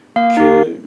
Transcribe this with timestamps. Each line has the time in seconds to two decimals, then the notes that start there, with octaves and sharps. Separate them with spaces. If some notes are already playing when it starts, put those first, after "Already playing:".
0.16 A#3 F5
0.37 D#4 G4